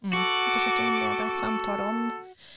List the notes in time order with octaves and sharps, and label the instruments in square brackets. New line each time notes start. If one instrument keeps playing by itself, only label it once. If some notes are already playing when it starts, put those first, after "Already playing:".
[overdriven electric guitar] F#4 [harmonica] A4 [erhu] D6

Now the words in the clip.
Mm. Och försöka inleda ett samtal om.